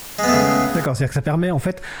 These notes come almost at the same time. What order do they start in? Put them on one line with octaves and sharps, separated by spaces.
G#3 B3 A3 C#3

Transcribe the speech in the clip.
D'accord, c'est-à-dire que ça permet en fait,